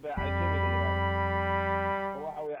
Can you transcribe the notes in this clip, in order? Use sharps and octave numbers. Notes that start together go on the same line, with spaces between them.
F2 G3 B5